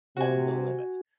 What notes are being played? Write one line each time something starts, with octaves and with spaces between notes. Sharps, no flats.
C3 F#4 G#5